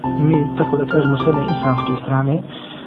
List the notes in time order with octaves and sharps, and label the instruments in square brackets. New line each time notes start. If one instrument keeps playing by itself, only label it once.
[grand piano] C2 C3 F3 C4 A5
A5
A5
F6
F6
C2 C3 A3 C4 D6
A5
G5
C6
D6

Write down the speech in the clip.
mi tako da kažemo s jedne islamske strane e,